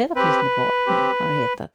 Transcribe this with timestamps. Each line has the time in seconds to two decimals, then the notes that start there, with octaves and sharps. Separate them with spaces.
0.15 C4 G4 B4
0.87 C4 G4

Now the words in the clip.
vet faktiskt inte vad de har hetat,